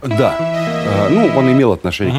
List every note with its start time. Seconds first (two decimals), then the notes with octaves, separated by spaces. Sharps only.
0.11 E4 E5
0.39 E3
0.53 D#5
0.67 A#3
0.95 E3 E5
1.23 E4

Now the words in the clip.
Да. А, ну, он имел отношение угу.